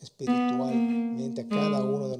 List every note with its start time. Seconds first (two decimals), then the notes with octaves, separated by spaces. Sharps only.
0.27 B3
0.69 A#3
1.51 G#3